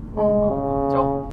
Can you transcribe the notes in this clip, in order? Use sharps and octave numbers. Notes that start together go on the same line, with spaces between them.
G#3
C#3